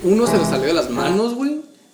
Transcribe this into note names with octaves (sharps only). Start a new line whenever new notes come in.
C3 E3 G#3
C#3 F3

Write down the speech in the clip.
Uno se le salió de las manos, güey.